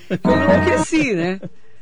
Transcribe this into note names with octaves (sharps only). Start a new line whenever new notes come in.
F#2 D#4
F#2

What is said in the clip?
que eu enlouqueci, né?